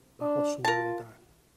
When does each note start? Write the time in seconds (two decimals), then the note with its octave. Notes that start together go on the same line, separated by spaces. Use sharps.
0.22 D4
0.65 F4 A#4 A5